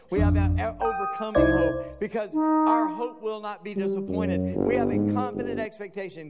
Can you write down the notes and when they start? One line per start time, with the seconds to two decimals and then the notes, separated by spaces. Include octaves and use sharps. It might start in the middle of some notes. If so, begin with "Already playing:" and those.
0.16 G#1 F2 D4
0.81 G5 D#6
1.35 C2 D#4 E4 C5 D5 G#6
2.33 D#4
3.76 G3
4.08 F#2
4.54 G1
4.92 G#2
5.33 G1